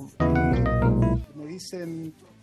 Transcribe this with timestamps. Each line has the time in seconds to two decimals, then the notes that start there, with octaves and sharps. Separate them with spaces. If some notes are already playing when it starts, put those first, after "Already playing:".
0.20 D#2 C#3 E3 B3 E4 D#5
0.36 F#5
0.51 B1 A#2 A#3
0.66 D#5
0.81 B1 A#2 G#3 A#4
1.02 E4